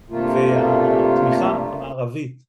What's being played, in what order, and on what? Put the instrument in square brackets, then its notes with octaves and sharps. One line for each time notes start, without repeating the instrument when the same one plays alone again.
[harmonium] G2 C3 A3 A#3 F4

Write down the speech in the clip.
והתמיכה המערבית